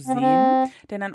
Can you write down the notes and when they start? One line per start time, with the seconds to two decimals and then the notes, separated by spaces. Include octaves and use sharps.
0.07 C4
0.14 B3
0.21 C4